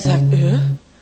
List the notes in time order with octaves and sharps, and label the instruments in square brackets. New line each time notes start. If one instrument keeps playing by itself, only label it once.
[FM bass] C#3